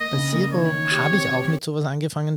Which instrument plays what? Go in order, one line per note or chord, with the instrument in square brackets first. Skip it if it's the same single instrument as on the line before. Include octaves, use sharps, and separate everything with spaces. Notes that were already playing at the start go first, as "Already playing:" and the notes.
Already playing: [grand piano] A#3 [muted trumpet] D#5
[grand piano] C#3
A#3
[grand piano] D#3 [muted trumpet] C#5
[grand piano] D#3
G4
C4
G4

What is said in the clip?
Bei Zero habe ich auch mit sowas angefangen.